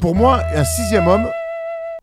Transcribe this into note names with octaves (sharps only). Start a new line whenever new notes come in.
E2 E5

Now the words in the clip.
pour moi, un sixième homme,